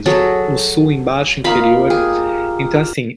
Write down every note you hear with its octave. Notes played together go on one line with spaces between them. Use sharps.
F#3 G#4 A4
A#3 D#4 F4 F5 B5
G4 G#4